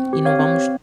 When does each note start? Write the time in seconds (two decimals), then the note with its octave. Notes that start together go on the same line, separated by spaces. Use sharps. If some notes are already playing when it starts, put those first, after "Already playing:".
Already playing: C4
0.13 G4
0.25 C#5 F5
0.39 C4